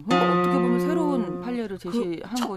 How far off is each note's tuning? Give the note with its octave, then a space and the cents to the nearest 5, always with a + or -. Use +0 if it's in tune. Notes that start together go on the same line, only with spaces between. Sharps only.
F3 +30